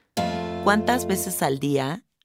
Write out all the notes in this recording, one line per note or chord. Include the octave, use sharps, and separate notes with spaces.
F2 A3 F4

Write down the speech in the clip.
¿Cuántas veces al día